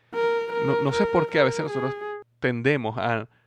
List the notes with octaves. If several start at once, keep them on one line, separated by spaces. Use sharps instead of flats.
A#4
A#4
A#4
A#4
G#4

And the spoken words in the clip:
No, sé por qué a veces nosotros tendemos a